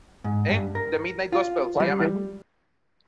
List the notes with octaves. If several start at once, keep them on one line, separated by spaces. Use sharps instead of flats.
G#2
G2
A#4
F4
G3